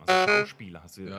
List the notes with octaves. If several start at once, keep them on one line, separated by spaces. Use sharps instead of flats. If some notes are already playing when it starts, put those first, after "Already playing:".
F#3
G#3